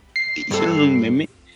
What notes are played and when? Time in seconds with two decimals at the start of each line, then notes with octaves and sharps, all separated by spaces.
0.16 C7
0.51 G2 A4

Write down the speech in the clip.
Hicieron un meme